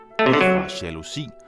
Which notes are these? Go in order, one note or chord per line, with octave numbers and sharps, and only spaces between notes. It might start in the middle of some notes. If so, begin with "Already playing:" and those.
A3
C3
D3
F#3